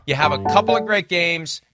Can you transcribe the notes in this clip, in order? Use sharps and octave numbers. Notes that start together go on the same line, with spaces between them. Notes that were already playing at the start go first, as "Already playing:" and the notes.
G2 A5 C6
A3 F#5 A5
A3 D5 F#5